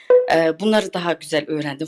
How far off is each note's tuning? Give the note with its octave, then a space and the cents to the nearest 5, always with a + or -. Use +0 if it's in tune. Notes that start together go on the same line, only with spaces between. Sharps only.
B4 +20